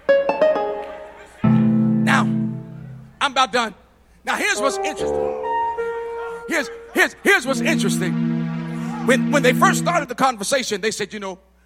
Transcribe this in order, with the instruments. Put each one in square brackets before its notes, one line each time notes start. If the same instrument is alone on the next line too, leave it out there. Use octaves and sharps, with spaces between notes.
[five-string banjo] C#5
A5
D#5
G#4
[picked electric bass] C3 E3 A3
[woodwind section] G#3
G4
D2
A#5
A#4
[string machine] E3 A#3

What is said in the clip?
Now, I'm about done. Now, here's what's interesting. Here's, here's, here's what's interesting. When, when they first started the conversation, they said, you know,